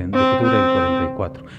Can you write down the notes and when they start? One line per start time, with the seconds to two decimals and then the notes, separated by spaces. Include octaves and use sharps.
0.14 C4
0.43 C4